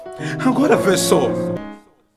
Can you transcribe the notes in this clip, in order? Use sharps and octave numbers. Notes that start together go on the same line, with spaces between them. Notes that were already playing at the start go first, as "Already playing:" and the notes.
Already playing: E5
C3 D#3
A2 F3 C#5
A#2 F3 C5